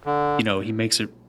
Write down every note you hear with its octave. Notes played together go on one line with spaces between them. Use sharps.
D3